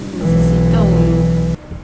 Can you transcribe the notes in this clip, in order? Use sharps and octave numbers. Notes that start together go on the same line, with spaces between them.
B1 E3